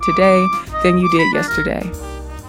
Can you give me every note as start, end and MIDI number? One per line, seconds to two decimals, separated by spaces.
0.01 0.20 86
0.21 0.57 86
0.73 0.96 75
1.03 1.17 86
1.19 1.33 83
1.33 1.44 62
1.48 1.64 70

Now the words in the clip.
today than you did yesterday.